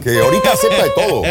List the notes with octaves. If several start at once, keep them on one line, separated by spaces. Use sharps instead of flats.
C5
C#5